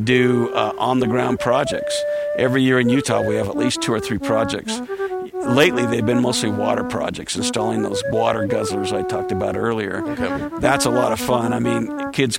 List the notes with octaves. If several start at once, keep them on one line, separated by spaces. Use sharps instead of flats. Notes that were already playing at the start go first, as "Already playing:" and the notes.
A4
G4
G4
F#4
F#4
A4
G4
D5
D5
E5
C#5
D5
B4
A4
B4
C#5
B4
D4
E4
A4
G4
C#4
A3
B3
G4
G4
F#4
F#4
C#4
D4
B3
C#4
D4
C#4
A3
B3
B3
F#4
F#4
G4
B4
C#5
B4
C#5
C#5
B4
A4
F#4
E4
D4
B3
C#4
D4
E4
D4
C#4
D4
C#4
A3
B3
A3
B3
C#4
D4
C#4